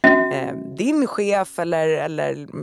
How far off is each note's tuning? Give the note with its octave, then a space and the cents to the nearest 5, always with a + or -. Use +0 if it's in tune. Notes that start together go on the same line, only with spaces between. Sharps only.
C#4 -30 F#4 +0 E5 -35